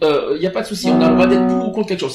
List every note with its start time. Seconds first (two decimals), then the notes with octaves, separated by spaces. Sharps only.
0.83 F#3 B3